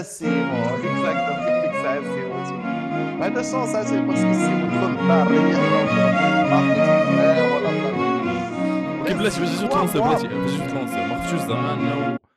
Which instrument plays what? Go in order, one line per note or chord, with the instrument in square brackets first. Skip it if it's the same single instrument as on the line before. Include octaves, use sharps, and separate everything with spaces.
[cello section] F3 A#3 C#4 A#4
A#2 F3 B3 B4
C#3 G#3 C#4 C#5
F3 B3 F5
F3 B3 D#5
C#3 G#3 C#4 C#5
C#3 F#3 A#3 C#4 B4
C#3 F#3 B3 F#4
D#3 A#3 C#4 F4
D#3 G#3 C#4 F4
C#3 G#3 B3 D#4
C#3 G#3 B3
B2 A#3 C#4
A#2 F#3 A#3 C#4 D#4
D#3 F#3 B3 F4
B2 G#3 B3 F4
C#3 F#3 C#4 A#4
D#3 F#3 A#3 C#4
D#3 G#3 B3 C#5
A#2 F#3 C#4 D#5
D#3 F#3 C#4 F5
C#3 F#3 C#4 D#5
D#3 F#3 A#3 C#4
C#3 F3 G#3 C#4
F3 B3 B4
D#3 F#3 C#4 G#4
B2 A#3 C#4 F#4
A#2 F#3 B3 F4
B2 F#3 C#4 D#4
C#3 F3 A#3 C#4
C#3 F3 G#3 C#4 F4
F3 A#3 C#4
C#3 F3 B3 G#4
C#3 F#3 A#3 A#4
B2 F#3 C#4 B4
B2 A#3 C#4 F4
F3 A#3 C#4 F4
F3 G#3 C#4 F4
B2 G#3 C#4 F#4
B2 A#3 C#4 F4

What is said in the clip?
السيمو exacto كان ديك الساعة السيمو هذا chance عرفتي parce que السيمو دخل الدار ريح donc كنا في marketing vraiment la plateforme ولكن بلاتي؟ فاش جيتو ت lanc يو بلاتي؟ فاش جيتو ت lanc يو ما خفتوش زعما انه